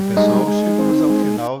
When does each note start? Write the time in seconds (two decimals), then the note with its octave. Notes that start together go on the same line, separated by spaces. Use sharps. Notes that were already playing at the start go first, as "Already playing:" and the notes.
Already playing: G3
0.16 G#3 D#4
0.47 G#3
0.79 C4
1.10 G#3